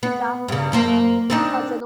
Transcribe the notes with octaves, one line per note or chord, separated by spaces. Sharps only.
B3
G2 C#3
F#2 A#3 C5
C4 D4 D#4